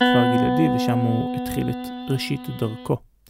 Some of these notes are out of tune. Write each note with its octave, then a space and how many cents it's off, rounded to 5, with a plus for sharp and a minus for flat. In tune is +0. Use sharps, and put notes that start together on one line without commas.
B3 +20